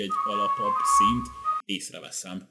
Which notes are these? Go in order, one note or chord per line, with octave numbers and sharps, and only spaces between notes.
D#6
C#6
C#6
C#6
C6
D#6
C#6
D#6